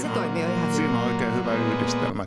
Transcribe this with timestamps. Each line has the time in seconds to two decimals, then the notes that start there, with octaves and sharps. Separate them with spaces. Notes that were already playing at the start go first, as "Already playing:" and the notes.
Already playing: A#2 F#3
0.08 A#3
0.47 A#3
1.45 A#2 G#3 B3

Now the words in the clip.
se on, toimii jo ihan hyvin. Siinä on oikein hyvä yhdistelmä